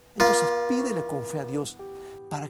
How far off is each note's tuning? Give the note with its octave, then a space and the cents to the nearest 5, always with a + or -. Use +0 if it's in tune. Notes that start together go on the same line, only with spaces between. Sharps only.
A#3 +40 F4 +0